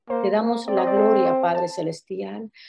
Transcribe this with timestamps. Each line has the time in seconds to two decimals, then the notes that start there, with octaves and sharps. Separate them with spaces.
0.09 A#3 C5
0.39 A#3
0.67 C4 D5
0.77 D#5
0.87 D5
0.97 A4
1.26 C5
1.55 A5